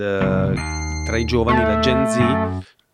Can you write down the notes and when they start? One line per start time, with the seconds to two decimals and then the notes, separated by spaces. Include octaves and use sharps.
0.21 F#1 B1
0.56 D#2 C7
1.48 A3
2.20 F#2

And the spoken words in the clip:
uh, tra i giovani, la Gen Z